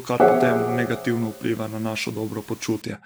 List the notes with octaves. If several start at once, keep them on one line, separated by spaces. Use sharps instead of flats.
G4 G#4 C5 C#5 E5 F#5